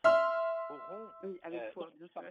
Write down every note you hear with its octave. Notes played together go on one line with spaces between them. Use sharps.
E5 C6 F6